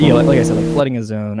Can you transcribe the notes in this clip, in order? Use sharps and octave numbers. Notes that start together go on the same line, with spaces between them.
E3 A#3 D4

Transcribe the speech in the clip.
You know, like I said, like flooding a zone.